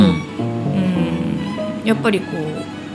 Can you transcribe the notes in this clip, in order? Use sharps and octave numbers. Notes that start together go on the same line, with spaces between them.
A#2
G1
E2
D#5
C#3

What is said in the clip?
うんやっぱりこう